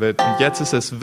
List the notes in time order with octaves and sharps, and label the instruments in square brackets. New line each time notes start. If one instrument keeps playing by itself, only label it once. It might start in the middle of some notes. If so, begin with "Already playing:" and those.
[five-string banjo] F3 G4 A5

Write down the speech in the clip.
wird. Und jetzt ist es